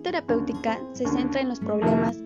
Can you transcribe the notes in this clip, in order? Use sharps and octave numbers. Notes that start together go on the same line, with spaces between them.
D#2 D3 C#4
C4
D#2 D3 C#4
F2 C3 D#3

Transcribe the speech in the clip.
terapéutica se centra en los problemas